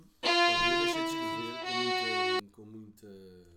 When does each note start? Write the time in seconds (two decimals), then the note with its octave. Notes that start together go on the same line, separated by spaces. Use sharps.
0.25 F4
0.95 E4
1.66 F#4